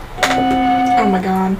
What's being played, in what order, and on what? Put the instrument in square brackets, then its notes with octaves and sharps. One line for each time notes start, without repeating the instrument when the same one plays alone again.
[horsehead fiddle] C4 F#5